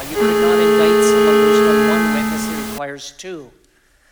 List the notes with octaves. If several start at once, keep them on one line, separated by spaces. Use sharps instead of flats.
A3 G#4